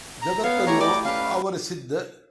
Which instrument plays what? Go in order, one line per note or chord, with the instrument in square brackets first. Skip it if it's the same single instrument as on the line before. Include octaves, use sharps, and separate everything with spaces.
[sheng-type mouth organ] A#5
[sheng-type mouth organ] B3 F5 [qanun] C#5
[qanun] A3 E4 G4 [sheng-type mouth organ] C#5 A#5
[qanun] D5 D#5 G5 [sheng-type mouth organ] D6
[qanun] C#4 B4 [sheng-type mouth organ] F5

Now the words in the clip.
ಜಗತ್ತನ್ನು ಆವರಿಸಿದ್ದ